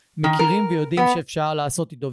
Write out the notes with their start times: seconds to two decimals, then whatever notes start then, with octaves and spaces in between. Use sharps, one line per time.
0.24 D#3
0.39 A#4
0.97 B3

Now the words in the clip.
מכירים ויודעים שאפשר לעשות איתו.